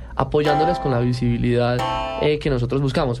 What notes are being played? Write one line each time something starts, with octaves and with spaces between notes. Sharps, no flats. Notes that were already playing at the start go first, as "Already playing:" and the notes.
G3 C4 E4
D3 A3 C4 E4